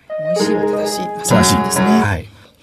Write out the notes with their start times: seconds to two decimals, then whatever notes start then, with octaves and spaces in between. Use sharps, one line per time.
0.10 D#5
0.25 D#5
0.36 G#4
0.39 G#2 G#3 A#4
0.51 G#4
0.62 A#4
0.73 D#5
0.85 G#4
1.30 F#2 F#3
1.76 F#2 F#3